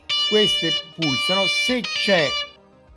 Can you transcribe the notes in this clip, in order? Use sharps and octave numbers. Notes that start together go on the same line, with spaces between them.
D5
D5
D#5
D5
D5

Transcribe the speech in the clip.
Queste pulsano, se c'è